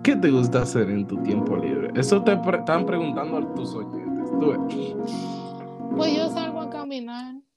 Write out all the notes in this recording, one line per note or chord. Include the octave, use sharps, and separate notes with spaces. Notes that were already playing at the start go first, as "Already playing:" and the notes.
Already playing: A#2 F3
C#4 F4
C#4 F4
B2 F#3
A#2 F#3 C#4 F4
B3 D#4
A#3
G#3 B3
A#3
G#3
A#3
A#2 F#3 G#3
A#3
A#3
C#3 F3 G#3 B3
A#3 C#4
B3 D#4
A#3 C#4
B3 D#4
B2 F#3
D#4 F#4
C#4 F4
B3 D#4
C#3 F#3 A#3 C#4
B3 D#4
A#3 C#4
G#3 B3
G#3
A#3
C#3 F#3
A#3
B2 F#3 G#3 B3
A#3 C#4
G#3
A#3
A#3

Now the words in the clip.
¿Qué te gusta hacer en tu tiempo libre? Eso te pre- están preguntando a tus oyentes. Tú pues yo salgo a caminar.